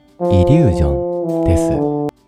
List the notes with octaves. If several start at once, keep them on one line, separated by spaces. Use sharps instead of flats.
F3
F3
E3
D3